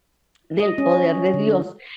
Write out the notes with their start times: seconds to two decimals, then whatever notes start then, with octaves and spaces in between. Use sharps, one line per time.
0.60 D#5
0.78 C#4
1.34 D3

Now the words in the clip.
del poder de Dios,